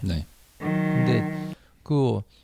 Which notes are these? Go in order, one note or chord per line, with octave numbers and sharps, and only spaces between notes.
D#3 F#3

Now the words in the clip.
네, 근데 그